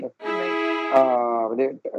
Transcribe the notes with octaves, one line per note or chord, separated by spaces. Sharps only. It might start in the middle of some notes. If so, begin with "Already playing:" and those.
E4 G#4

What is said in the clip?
म्हणजे